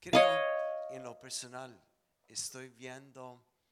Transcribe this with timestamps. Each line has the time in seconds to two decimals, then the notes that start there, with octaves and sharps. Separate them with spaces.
0.13 C#5 D#5 F5